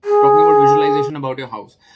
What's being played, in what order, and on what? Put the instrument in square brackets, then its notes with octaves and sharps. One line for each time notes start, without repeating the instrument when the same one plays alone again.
[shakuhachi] G#4